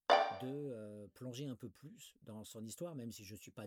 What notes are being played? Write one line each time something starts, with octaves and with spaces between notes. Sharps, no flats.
D5 F5 G5